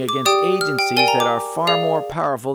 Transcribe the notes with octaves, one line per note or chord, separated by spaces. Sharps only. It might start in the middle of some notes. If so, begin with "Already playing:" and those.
Already playing: G#4
D6
G4 D5 G5 D#6
F6
G5
A#4 D5 G5 G#5
A#5
D6
G#4 D5 F5